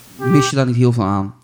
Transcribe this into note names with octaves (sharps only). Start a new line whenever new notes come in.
G4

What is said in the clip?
mis je daar niet heel veel aan.